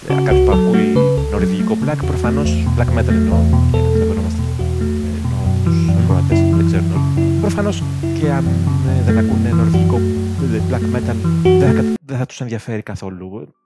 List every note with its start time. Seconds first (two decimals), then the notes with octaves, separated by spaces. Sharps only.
0.10 C#3 F#4
0.31 C#2 F#4
0.52 F#3 A4
0.74 A3 F#4
0.95 C#3 B4
1.17 C#2 A4
1.39 F#3
1.59 A3
1.82 C#3
2.02 E2 F#4
2.24 A3
2.45 E2
2.66 B2
2.88 E2
3.10 A3
3.32 E2
3.53 B2
3.73 E2 A4
3.95 A3
4.17 E2
4.39 B2
4.59 E2 F#4
4.81 A3
5.03 E2
5.24 B2
5.46 F#2
5.66 E3
5.88 F#2
6.10 C#3
6.32 F#2 E4
6.53 E3
6.74 F#2
6.95 C#3
7.16 F#2 E4
7.38 E3
7.59 F#2
7.82 C#3
8.03 F#2 E4
8.23 E3
8.46 F#2
8.67 C#3
8.88 F#2
9.09 A3
9.31 F#2
9.52 E3
9.73 F#2 F#4
9.96 A3
10.16 F#2
10.38 E3
10.59 F#2
10.82 A3
11.03 F#2
11.24 E3
11.45 F#2 F#4
11.67 A3